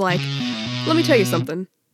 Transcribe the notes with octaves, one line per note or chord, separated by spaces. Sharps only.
D#3
C#3
B2
A2
B2